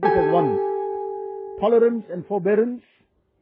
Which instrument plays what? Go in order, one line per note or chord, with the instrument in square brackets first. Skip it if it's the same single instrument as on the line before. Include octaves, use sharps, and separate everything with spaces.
[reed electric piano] G4 A4 G#5